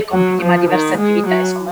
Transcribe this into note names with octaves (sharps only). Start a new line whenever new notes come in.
F#3
F3
D#3
G#3
F#3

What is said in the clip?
i compiti ma diverse attività, insomma